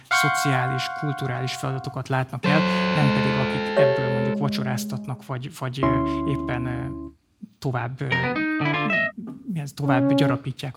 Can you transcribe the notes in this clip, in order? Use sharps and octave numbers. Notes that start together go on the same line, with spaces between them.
F5 F#5 C6 C#6 F#6 G6
F#3 A4 C5
G#3
G4 C#5 E5
D2 C#4 E4 C6
F2 A#4
B3
D#4
D3 E4
D3 F4
D#5 E5
C#4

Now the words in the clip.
szociális, kulturális feladatokat látnak el, nem pedig akik ebből mondjuk vacsoráztatnak, vagy, vagy éppen tovább, tovább gyarapítják